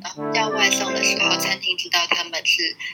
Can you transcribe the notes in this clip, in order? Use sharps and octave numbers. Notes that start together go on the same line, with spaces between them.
D3 A3 E4
C3 G3 C4 E4 D5
A2 G3 C4 E4 C5
C3 E3 G3 C4 E4 D5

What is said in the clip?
然后叫外送的时候，餐厅知道他们是